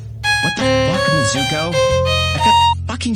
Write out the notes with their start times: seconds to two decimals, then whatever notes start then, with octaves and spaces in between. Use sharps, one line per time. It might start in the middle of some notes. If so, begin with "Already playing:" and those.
0.24 G#5
0.59 C4
0.96 C#5
1.37 G5
1.72 C5
2.06 D#5
2.40 A#5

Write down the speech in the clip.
What the fuck, Mizuko? I've got fucking